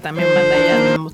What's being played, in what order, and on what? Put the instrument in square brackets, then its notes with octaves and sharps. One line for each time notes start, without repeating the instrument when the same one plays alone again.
[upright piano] F3 [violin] C5
[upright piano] F3
D4
A#3